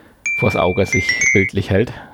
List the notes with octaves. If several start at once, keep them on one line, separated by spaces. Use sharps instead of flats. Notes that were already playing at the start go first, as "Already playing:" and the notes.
D7
C7
B6
C#7
C7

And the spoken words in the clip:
vors Auge sich bildlich hält.